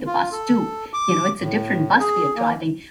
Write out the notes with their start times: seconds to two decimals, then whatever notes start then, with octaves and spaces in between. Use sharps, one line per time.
0.06 F4
0.32 A4
0.93 D6
1.40 A2
2.00 G#4
2.36 A#3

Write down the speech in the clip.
the bus too. You know, it's a different bus we are driving.